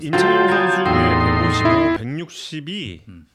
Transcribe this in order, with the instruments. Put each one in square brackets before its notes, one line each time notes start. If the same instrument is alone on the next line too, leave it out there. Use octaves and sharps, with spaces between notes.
[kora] D3 F#3 C5 [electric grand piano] F4 [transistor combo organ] G5 A5
[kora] B3 A#4 [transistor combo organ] G4 G#5 A5
[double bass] E2 [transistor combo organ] A2 D#4 C6 [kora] C4
[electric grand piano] E4